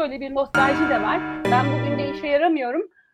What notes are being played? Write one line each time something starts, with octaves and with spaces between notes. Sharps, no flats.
D2 G2 D#4 F6
A#2 G3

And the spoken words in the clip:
Öyle bir nostalji de var. Ben bugün de işe yaramıyorum